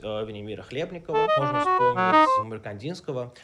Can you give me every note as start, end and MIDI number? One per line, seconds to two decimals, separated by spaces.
1.14 1.23 69
1.28 1.40 75
1.40 1.50 62
1.53 1.62 62
1.65 1.78 66
1.79 1.90 71
1.97 2.10 54
2.12 2.23 63
2.27 2.39 72